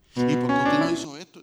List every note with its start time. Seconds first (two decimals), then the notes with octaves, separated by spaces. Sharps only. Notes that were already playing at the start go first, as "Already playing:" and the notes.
0.17 B2
0.49 C#4
0.65 D4
0.81 E4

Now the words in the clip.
¿Y por qué usted no hizo esto?